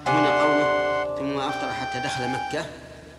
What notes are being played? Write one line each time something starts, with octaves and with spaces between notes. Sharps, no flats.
C3 D4 F#5 G#5 C6
G5
G#5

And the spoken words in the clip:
هنا قوله ثم أفطر حتى دخل مكة.